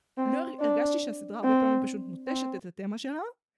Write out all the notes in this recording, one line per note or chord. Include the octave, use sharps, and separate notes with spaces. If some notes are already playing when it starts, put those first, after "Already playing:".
C4
D4
C4
C4